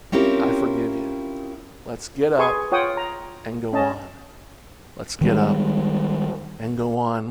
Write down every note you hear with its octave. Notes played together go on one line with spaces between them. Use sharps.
C4 C#4 E4 F4 G4 A#4
G#4 B4 G#5 C6 C#6
F4 C#5 F#5 G5 D#6
A#5
C#4 D#5 A5
D#3 G3 G#3